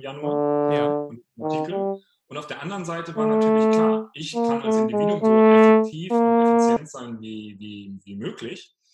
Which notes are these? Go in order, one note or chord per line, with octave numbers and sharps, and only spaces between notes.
D3
D#3
G3
A3
A#3
A3
G#3
A3
A#3